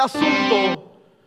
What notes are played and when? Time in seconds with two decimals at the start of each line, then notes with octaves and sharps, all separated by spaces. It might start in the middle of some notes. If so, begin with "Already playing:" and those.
0.14 D4
0.21 G3 C4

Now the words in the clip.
asunto